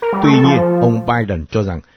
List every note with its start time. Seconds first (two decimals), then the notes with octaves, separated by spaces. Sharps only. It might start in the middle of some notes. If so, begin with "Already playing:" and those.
0.02 A#4
0.13 G3
0.23 A3
0.34 A4
0.44 F3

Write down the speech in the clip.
Tuy nhiên, ông Biden cho rằng